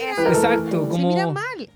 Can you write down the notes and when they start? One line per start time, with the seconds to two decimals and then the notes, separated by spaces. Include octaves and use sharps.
0.18 E3 B4
0.25 A#4
0.34 A3 A4
0.42 A#4
0.53 E3
0.71 G3